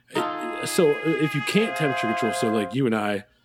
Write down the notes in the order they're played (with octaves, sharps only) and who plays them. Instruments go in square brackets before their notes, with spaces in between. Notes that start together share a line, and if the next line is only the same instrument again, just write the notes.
[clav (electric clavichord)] D#4 F4 A4 [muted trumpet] G#4
[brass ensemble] C5 E5 F5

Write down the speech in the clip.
So uh, if you can't temperature control, so like you and I,